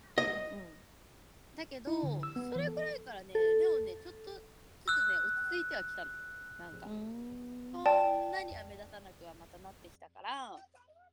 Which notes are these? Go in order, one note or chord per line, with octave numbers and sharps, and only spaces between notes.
D#5
E4
D3
E6
B3
E3
A4
A4
E6 F#6
D5 G5 A5